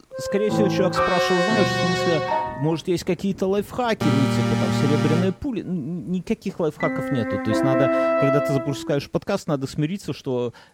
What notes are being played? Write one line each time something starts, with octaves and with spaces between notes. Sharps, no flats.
C5
A2 E3
F#4 D6 E6 G6
D#1 B2 F3
D#5 A5 A#5
A#2 G3
C4 B6
E4 E5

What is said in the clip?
скорее всего, человек спрашивал, знаешь, в смысле, может, есть какие-то лайфхаки, ну, типа там серебряные пули. Никаких лайфхаков нету. То есть надо, когда ты запускаешь подкаст, надо смириться, что